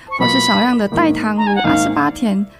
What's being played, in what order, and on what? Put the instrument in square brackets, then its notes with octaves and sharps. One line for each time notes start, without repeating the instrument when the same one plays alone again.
[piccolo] C#6
[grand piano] B2 F#3 A#3 F4 [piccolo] B5
[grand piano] G#2 D#3 A#3 D#4
[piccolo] A#5
G#5
F#5
[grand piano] G#2 D#3 A#3 D#4 [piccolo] F5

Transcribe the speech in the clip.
或是少量的代糖，如阿斯巴甜、